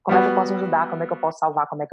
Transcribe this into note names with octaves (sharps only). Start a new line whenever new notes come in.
G3 B3 F#4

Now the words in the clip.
Como é que eu posso ajudar, como é que eu posso salvar, como é que